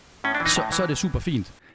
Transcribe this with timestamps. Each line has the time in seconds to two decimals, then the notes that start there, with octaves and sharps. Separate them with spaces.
0.24 A2 C#4
0.35 D4
0.40 E3
0.46 D#4
0.56 A2
0.72 E3